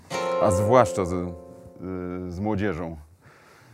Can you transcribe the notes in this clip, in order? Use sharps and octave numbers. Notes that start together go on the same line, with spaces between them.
F3 F#3 C4 F4 A4 A#4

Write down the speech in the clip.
a zwłaszcza z, y, z młodzieżą.